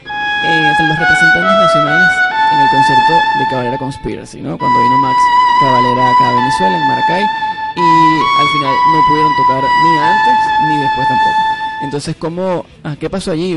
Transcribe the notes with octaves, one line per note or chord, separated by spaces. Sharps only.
G#5
F#5
E5
F#5
A5
B5
B5
B5
A5
B5
C#6
B5
B5
A5
A5